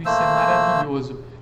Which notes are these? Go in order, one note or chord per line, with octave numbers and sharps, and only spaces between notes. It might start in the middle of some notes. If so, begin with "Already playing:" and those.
A3 A#3 C5 E6